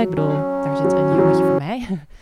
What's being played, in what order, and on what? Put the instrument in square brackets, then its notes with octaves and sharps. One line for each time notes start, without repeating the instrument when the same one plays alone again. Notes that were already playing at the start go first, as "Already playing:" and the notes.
Already playing: [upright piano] F#3
[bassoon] C#4
[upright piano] F#3
E3
F#3